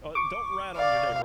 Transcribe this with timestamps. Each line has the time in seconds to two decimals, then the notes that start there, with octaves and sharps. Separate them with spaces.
0.15 C#6 D6
0.77 D5 F5